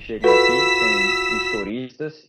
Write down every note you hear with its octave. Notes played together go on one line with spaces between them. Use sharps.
F4 F#4 A4 B4 B5 E6 B6